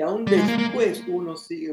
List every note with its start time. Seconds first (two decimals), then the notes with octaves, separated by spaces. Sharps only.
0.27 G3
0.37 G#3
0.48 A#3
0.58 A#3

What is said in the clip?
aún después uno sigue